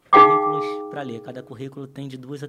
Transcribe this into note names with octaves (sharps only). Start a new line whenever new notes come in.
D#4 G#4 F5 G5 D6